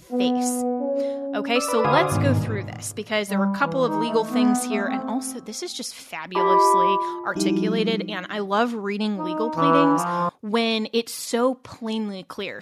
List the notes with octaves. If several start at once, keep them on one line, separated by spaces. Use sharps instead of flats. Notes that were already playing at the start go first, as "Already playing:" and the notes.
B3
C#4
D5 E6
B4 D5
D3 F#4 C5 F5 G#5 D#6
D5
G#2 B2 D#3
G3
E3
D#4
A3
B3
A3
C4
F4 G4 D#5 A5 B5 D6
F3 G3 D#4 E4 F#4 G4
D#4
E3
F3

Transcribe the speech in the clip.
face. Okay, so let's go through this because there were a couple of legal things here, and also this is just fabulously articulated. And I love reading legal pleadings when it's so plainly clear.